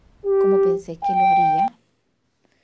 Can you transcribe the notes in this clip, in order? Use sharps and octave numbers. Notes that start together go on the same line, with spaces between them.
G4
G5